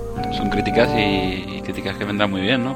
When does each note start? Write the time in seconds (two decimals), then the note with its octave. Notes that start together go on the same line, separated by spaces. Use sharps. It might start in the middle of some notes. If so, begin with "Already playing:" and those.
0.16 C2 G#2 C#3 F#5
0.73 D3